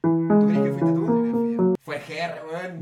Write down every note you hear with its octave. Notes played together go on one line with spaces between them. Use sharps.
E3
G#3
C#3
E3
A#3
A#3
F#3